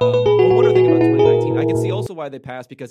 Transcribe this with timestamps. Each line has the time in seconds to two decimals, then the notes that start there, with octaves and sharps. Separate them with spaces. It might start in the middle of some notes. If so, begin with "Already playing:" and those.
0.01 A#2 B4
0.14 B4
0.26 A#2 G#4
0.39 F#4
0.50 A#2 F#4
0.63 G#4
0.75 A#2 F#4
0.88 E4
1.01 A#2 E4
1.19 G#4
1.25 A#2 A#4
1.50 A#2
1.75 A#2